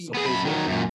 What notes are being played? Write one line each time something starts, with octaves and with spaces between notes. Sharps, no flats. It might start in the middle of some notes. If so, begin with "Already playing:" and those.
B3 G#4
F#2 B5
D#3 F#3
F#2 A#2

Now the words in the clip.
surprises là